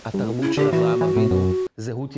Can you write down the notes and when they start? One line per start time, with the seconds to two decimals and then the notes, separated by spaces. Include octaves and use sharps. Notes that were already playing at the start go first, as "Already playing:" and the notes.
0.14 G2
0.24 A2
0.33 B2
0.42 C#3 E4
0.57 D3 G4
0.72 E3 F#4
1.01 E3
1.16 A2
1.31 F#2